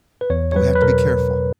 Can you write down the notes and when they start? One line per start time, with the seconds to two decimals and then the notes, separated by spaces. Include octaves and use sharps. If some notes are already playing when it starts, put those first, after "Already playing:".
0.21 B4
0.30 E2 C#5
0.52 C#5
0.56 F#3 B4
0.75 B4
0.82 B2 A#4